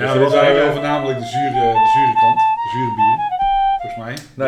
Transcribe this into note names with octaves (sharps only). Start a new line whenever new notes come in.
D5
D#5
E5
F5
E5
F5
F#5
G5
A5
A5
A5
A#5
A5
G#5
F#5
G5
F5